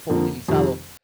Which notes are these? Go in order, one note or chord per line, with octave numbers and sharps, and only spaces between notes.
F2 D3 F3 A#3
F2 C3 D#3 G3